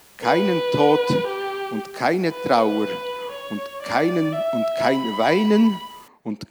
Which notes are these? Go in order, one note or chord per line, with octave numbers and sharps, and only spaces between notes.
B4
G4
B4
C#5
D5
E5
B5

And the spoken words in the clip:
keinen Tod und keine Trauer und keinen und kein Weinen und